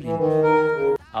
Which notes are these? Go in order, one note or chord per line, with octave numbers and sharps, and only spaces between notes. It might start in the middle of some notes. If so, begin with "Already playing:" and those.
E3
D#3
A#4
C#3